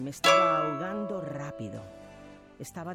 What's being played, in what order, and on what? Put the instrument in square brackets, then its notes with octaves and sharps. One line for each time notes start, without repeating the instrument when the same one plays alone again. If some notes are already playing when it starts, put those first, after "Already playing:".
[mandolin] E4 C#5 D6